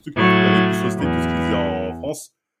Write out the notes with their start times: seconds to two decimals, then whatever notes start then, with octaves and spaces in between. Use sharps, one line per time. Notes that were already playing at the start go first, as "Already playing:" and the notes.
0.17 A2 F#3
0.99 E2